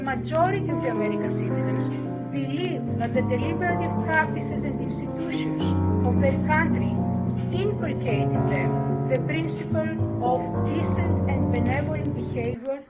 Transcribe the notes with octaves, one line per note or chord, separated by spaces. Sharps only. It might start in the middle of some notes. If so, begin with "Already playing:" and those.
Already playing: E1 D#2
E1
D#3
E4
G#3
B2
C4
D4
F3
C#3
A#3
G#1
G#2
G#1
F3
A3
C#3
C#2
E3
C4
D#3
F#2
G#3
B1
A#2
B1
F3
E1
D2
E1
C#3
D2
C#3
D2
E3
G#3
A2
A1
F3
G#1
F#2
G#1
D3
B2
G#3
B2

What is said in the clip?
majority of the American citizens believe that the deliberative practices and institutions of their country inculcate in them the principle of decent and benevolent behavior